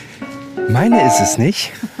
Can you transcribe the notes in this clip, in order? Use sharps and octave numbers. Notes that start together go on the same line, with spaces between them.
C#4
F#4
D#4 F5 A5
F#5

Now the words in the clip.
Meine ist es nicht.